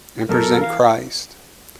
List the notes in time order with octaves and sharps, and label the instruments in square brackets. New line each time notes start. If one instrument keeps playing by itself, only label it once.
[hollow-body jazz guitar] F#2 B2 [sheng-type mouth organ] A4 A#4
[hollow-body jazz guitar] E3 A#4 [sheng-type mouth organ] F5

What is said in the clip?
and present Christ.